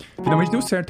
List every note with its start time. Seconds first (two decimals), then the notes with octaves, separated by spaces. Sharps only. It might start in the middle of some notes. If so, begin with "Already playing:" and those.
0.18 F#3
0.26 C#3 F3 G#4 D#5 G#5 B5